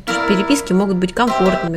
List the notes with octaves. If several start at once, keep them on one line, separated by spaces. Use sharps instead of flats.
E4 A#4 D5 F5
G4 C5 E5
E5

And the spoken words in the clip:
Потому что переписки могут быть комфортными,